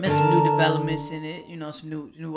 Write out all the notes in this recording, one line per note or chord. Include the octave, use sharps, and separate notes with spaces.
D3 D#3 A#4 A5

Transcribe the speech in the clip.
Been some new developments in it. You know, some new new.